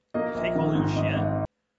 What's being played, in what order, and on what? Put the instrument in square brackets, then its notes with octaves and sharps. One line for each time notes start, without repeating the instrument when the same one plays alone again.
[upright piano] A#3 D#5
A#1
D#3
G#2
G#1 D#5
G#1